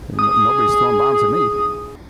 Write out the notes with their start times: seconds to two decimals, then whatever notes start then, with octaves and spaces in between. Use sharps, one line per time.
0.19 G#4 D#6